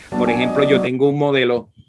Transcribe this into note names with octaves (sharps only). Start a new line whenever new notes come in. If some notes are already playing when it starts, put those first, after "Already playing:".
F#3 B3 D4 A5
G#5
D#5
D5
F#3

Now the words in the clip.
Por ejemplo, yo tengo un modelo